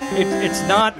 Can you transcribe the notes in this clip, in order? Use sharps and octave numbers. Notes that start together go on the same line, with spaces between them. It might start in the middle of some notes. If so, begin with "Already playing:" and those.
Already playing: C4 C#4
G3
E4
G2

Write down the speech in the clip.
It, it's not